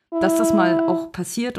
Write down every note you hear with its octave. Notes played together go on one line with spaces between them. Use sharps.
E4